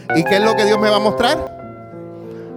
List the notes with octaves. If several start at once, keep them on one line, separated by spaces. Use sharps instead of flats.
A#2 F#5
C3
G#5
B2
C3 A5
C6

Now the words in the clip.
¿Y qué es lo que Dios me va a mostrar?